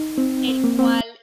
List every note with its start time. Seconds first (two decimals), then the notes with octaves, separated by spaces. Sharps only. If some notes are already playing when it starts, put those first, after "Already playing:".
Already playing: D#4
0.18 C4
0.48 C4
0.64 A#3
0.79 C4